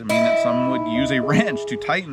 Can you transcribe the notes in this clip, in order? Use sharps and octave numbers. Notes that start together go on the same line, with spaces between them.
E4 D#5
D#5
D#4
D#5
G#4
G#4